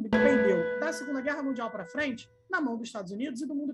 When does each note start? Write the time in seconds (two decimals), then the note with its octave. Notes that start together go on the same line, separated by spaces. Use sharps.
0.13 A3 B4 G#6